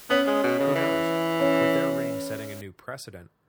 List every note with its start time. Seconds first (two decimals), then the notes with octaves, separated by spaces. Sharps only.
0.10 B3 C#4
0.27 G#3
0.43 B2
0.60 C#3
0.75 E3
1.40 C#4